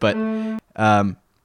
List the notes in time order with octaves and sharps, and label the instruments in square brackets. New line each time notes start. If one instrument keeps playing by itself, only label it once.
[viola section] A3